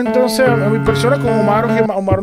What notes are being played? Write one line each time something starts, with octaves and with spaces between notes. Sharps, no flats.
A3
C#3
C#3
A3
A3